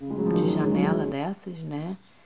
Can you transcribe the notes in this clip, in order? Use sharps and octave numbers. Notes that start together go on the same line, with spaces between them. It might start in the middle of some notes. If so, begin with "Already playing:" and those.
Already playing: C#3
G#3
F#3
F3
D#3
F#3
G#3
F#3
G#3
F#3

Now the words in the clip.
de janela dessas, né?